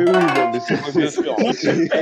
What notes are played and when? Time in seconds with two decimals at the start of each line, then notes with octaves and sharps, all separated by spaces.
0.07 E5
0.14 F#4
0.21 G4
0.28 F#4
0.35 F4